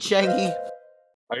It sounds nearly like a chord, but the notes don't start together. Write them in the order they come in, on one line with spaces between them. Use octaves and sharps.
B4 C5 D#5 F5